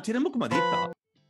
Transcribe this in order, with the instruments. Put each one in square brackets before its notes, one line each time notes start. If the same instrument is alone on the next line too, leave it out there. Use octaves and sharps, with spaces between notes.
[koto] F3 B4 [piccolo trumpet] B5